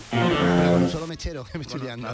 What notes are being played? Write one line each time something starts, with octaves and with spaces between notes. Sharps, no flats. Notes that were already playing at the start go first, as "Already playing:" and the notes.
A#2
F3
D3
F2